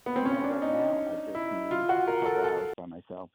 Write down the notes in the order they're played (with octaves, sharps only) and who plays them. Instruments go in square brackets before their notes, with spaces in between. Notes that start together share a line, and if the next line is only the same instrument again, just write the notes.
[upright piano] B3
C4
C#4
D4
D#4
E4
F4
F#4
A#4
A4
A4